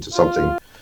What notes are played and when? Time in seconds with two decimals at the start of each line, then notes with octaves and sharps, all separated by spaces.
0.13 F4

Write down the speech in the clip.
to something